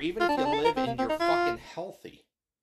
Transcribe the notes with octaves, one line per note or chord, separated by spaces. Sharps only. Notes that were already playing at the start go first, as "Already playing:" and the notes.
F4
D4
C4
D4
A4
A#4
C4
A#3
C4
D#4
F4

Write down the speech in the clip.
Even if you live and you're fucking healthy